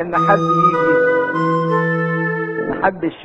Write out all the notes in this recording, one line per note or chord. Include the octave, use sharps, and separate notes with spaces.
E3 D#6
F#1 B4
E3 C6
A4
F1